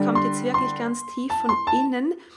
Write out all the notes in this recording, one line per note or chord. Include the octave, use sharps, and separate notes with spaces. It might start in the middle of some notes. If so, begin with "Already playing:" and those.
Already playing: D3 G3
C6
C6
A5
C6
A5